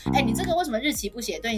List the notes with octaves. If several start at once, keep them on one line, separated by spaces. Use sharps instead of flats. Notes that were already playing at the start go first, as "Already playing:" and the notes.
C2